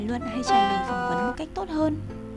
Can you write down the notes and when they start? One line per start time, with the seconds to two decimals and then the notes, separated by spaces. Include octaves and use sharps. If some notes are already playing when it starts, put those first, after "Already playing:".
0.21 E5
0.33 D5
0.47 C4 G4 C5
0.87 B3 B4